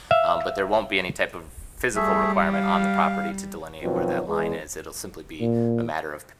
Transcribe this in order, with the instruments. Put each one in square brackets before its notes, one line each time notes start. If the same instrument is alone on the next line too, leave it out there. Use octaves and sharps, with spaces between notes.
[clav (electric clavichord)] E5 F5
[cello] G3 [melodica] A3 G#4 E5
[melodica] F5
[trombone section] F2 B2 D#3 F#3
E2 G#3
[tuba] A#2